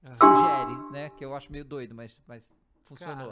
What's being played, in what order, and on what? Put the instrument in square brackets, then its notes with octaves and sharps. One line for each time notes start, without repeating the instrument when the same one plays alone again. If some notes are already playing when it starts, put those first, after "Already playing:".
[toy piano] D4 G4 C6 E6